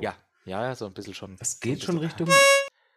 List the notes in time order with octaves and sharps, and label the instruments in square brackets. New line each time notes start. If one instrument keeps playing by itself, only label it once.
[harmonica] C#5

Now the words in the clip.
ja, ja, ja, so ein bisschen schon. Das geht schon Richtung